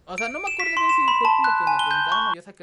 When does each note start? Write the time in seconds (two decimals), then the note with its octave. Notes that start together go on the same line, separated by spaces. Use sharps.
0.18 D7
0.47 E7
0.60 B6
0.77 C6
0.89 E7
1.08 B5
1.25 A5
1.44 F#6
1.67 G#5
1.79 G7
1.91 G6
2.12 C#6